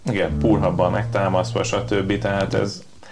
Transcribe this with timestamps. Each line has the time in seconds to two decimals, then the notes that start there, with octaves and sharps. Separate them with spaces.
0.25 D2
0.73 A#2
1.74 A#1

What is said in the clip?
Igen, purhabbal megtámasztva, stb. Tehát ez